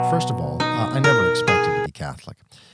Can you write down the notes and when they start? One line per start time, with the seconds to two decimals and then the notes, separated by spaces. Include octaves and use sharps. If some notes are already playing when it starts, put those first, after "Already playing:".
Already playing: B2 F#3
0.60 D#4
1.04 A#4
1.48 G#4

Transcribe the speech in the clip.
First of all, uh, I never expected to be Catholic.